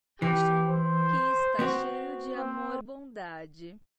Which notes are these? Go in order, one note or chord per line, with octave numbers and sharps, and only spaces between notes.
E3 G4
C5
B3 C4 F#4
C4